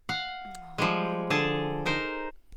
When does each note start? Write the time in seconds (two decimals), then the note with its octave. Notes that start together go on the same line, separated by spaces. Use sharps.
0.09 F5 F#5
0.78 F3 G3 G#3
1.30 D3 G#4 A4 A5
1.85 D#4 A#4 C5